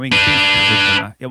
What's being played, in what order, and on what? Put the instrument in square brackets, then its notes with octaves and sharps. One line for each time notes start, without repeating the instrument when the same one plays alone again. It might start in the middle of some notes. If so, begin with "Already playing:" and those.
[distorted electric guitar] D4 B4